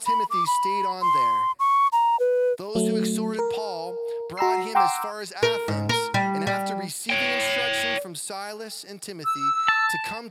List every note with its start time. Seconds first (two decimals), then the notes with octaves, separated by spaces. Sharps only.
0.06 B5
0.30 D6
0.47 B5
1.01 C6
1.59 C#6
1.92 A#5
2.20 B4
2.75 F#3 A3
3.39 A#4
4.37 F#4 A#5 E6 C7
4.75 F#5 G5 A#5 C6 D6 E6
5.43 A#4
5.68 G#2
5.89 A#4
6.14 G3
6.47 G3
7.10 C#5 G5
9.24 E6
9.68 A5